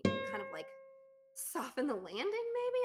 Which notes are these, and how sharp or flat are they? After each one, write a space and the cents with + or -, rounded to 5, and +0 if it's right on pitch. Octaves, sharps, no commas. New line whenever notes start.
C5 +45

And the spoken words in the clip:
kind of like soften the landing, maybe.